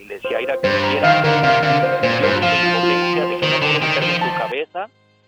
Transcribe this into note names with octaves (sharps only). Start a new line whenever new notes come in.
C5
C5
G2 C5
A#5
D#3 F5
D3 A#4
C3 F5
D3 F5
C5
A#2 C5
G2 C5
F3 F5
F4
F4
G5
C5
D#3 C5
D3 G5
D#3 G5
F3 C5
A5